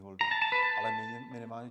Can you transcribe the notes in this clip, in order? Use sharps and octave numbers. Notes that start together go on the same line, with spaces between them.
A#5
A5
A5
B4
A5